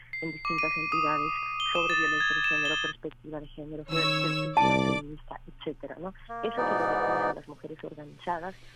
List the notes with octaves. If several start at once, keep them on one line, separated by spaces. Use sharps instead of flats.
C7
D6
D#7
D#6
G7
E7
A6
G#6
E7
G7
D#3 C#5 E6
C2 D5 A5 D6
A#3
G#2 B2 E3 B3 D#4 D5